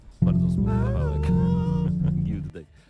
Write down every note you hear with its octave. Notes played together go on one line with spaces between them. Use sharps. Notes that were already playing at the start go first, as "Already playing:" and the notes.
G1 F2 C3 F3
C2 A#2 G3
D2 D3
F1 F2 C3 F3
G1 F2 D3
F1 F2 D3